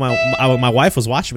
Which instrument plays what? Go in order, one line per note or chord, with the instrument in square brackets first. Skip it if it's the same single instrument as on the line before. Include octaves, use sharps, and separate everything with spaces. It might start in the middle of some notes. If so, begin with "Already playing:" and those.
[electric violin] E5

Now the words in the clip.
my my, my wife was watching